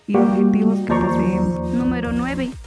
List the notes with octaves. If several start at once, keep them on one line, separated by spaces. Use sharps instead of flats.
G3 A#3 F#4 G4
D#2 F3 C5 D5 A#5 C#6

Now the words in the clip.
y objetivos que poseemos. Número 9.